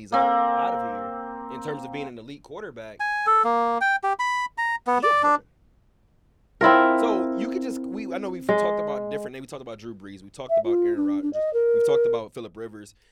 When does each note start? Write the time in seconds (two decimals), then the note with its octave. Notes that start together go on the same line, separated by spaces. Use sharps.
0.12 A#3 C4
3.00 G#5
3.27 A4
3.44 A#3
3.81 G5
4.03 G4
4.19 B5
4.58 A#5
4.87 B3
5.03 D5
5.23 D4
6.61 C4 E4 F4 A#4
8.49 G#3
10.49 E5
10.65 F4
10.96 D4
11.22 D4
11.34 D#5
11.54 A#4